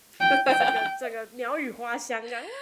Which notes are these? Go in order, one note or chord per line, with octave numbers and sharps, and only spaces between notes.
G5
G5